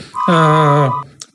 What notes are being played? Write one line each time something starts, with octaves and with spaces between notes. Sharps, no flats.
B5 C6 D6 D#6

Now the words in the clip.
Е,